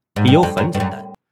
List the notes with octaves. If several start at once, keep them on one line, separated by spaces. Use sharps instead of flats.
G#2
G2
F2
F#2
G2
F#2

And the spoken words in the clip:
理由很简单，